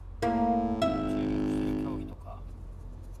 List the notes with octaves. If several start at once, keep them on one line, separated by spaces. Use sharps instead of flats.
A2 A#3
G#1 E5